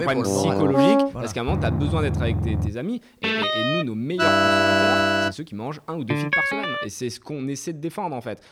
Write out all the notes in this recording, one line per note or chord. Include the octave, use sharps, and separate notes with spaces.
G2
C#4
E2 G#2 D3 F3
A3
D#5
G2 E4 E6 F#6
D3
C#5
C#4
D5